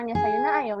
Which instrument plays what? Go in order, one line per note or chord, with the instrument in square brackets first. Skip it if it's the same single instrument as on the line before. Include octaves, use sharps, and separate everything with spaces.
[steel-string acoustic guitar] G#4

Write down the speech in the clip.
niya sa'yo na ayaw